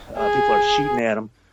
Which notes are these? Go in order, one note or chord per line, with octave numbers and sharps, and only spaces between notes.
G#4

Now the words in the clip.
Uh, people are shooting at him.